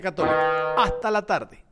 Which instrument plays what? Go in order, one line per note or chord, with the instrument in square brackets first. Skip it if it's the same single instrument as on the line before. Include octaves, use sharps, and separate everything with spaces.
[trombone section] D#3 [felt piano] E4 D#5 G5 [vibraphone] B4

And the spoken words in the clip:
católica. Hasta la tarde.